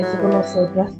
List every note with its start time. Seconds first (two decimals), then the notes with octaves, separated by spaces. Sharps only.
0.02 F#3
0.20 E3